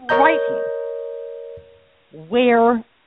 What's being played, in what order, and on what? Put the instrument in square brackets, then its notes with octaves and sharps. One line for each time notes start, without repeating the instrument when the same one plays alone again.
[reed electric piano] A#4 C#5 D#5 A#5 G6